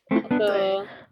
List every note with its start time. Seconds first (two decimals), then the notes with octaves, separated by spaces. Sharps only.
0.11 A3 C4
0.31 B3 D4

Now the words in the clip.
好的。